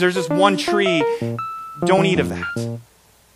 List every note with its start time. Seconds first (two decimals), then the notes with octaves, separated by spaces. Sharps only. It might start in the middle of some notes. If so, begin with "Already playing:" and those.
0.16 B4
0.31 D4
0.68 F4
0.86 E5
1.01 A#4
1.22 A#2
1.39 E6
1.82 F3
1.98 E3
2.15 F2
2.43 F6
2.57 A#2